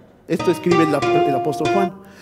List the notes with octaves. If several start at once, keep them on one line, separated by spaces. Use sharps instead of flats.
D#4
G4
F4
F4